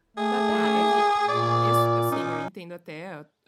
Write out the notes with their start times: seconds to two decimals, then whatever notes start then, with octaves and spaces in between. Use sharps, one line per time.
0.17 A3 G#4
1.28 A#2 D5
2.11 C#4 D#4